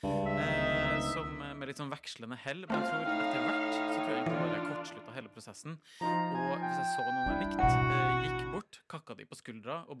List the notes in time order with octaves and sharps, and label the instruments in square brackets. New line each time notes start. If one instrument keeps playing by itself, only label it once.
[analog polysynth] C#2 [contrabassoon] G2
[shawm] E5
[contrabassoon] D1 [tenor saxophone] D#4
[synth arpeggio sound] A3 C4 F4 [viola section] F5
[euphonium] A2 [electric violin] D#4
[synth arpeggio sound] E3 [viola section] D4 F4
[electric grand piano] F3 D#4 F4 [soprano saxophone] A#5
[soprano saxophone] G#5
G5
[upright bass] G3 [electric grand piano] D4 E4
[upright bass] A1 B2 [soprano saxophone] F#4 [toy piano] F#5